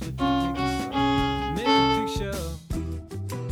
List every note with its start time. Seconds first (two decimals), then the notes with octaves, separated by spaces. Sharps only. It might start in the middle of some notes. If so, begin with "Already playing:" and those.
0.19 C#4 F4
0.56 C#4 F#4
0.93 C#4 G#4
1.66 C#4 A4